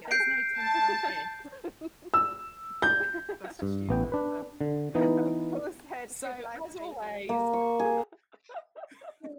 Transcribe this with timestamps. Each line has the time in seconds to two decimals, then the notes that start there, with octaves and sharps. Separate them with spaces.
0.11 G6 C7 D7
0.59 A5
2.14 E6
2.82 G6
3.62 G2
3.89 A1 B3 G5
4.12 D4 B4
4.61 D3
4.95 E3 B3 D#4
7.29 A#3
7.53 C#6
7.79 G#4